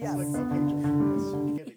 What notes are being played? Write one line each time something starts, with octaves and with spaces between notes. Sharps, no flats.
D3
D3
B3
D3
D3
D3
G3
G3
D3